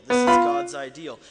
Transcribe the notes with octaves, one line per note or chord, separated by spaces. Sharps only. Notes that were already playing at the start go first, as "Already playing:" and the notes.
B3
F4 B5